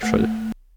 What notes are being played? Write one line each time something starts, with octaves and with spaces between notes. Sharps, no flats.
A3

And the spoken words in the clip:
všade.